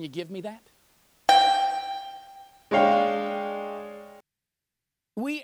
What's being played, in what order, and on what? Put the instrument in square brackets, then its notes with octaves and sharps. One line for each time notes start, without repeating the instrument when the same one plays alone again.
[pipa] G5
[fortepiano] G#3 D4 C#5 F5 G5